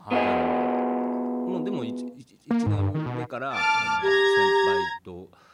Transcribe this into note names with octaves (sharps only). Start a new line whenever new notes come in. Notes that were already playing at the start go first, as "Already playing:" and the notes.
B3 F4 F#4 G#4 D#5
A#3
G#2
G2
D#3
B2
A5 D6 F6
G4 A#5 G#6